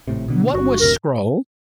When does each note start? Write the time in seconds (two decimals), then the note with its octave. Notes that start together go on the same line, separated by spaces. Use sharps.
0.07 G#1 A2 C3
0.28 B2 D3 B3
0.54 G1 G2 F#4
0.80 F#1 D2 C3 A#4